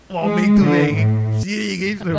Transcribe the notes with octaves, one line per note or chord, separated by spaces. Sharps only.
G#3
D3
A2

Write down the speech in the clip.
O aumento vem, hein? Se liga, hein?